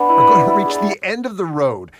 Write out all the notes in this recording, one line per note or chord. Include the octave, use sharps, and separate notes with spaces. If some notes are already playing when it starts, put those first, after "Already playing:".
Already playing: B3 D4
E4
B4 D5
E4
G#4 D5